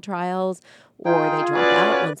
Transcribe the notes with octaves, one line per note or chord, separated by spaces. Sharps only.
D#4 F4 G#4 G5
C#4 F#4 B4 C#5 D5